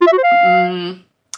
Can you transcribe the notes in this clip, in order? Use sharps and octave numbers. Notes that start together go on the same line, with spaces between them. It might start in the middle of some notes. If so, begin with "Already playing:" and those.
F4
E5
F#4
C5
F5